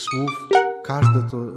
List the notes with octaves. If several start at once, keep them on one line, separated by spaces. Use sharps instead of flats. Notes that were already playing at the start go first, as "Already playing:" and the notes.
D#6 C#7
D6
G4 A#4 F#5
A#2 E6